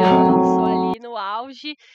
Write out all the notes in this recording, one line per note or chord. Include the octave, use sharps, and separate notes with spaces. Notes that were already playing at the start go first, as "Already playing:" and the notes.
Already playing: F#3 A3
C4
F#3